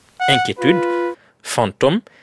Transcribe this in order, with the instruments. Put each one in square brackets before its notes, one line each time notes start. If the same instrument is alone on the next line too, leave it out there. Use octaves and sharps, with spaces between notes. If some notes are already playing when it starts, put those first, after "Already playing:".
[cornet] F#5
[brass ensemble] F4 [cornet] B4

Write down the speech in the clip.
inquiétude, fantôme,